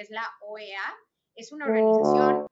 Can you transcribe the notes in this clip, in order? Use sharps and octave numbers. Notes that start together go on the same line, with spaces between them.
A3
D2